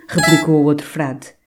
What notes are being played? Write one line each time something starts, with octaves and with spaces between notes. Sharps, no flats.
E5 G#5 A5